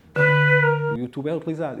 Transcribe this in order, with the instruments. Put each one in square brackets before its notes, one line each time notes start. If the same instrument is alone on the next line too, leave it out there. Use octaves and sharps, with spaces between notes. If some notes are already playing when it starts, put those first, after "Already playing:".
[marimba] D3 [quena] B4
[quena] A#4